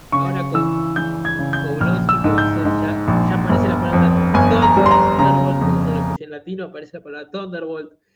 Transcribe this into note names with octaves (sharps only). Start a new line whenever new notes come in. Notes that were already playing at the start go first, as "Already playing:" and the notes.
C#3 C#6
E3 E6
E3 G6
G#6
C#3
G6
A#1 F6
E6
G#2
G6
G#2
A#1
G1
F2
G1 G#5
A#5
G3
C6
A#5
C#3 A#5
F2